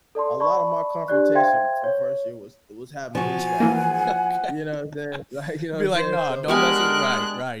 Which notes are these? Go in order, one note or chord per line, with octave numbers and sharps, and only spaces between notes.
A4 D5 A5 C6
D5 A5 B5 C#6
D4 G4 D5 F#6
C5 E5 F5 G5 C6 G#6
C#5
F3 F#4 G#5
E3 A#3 F#5
C5
G#3 B3 D4 G4 A#4 G#5 F#6